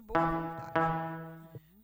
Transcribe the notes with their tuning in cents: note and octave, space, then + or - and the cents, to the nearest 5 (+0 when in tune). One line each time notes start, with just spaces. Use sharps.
E3 +0
E3 -20